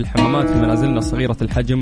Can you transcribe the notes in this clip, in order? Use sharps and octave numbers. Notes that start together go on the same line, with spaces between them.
E3 D#4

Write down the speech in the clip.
الحمامات في منازلنا صغيرة الحجم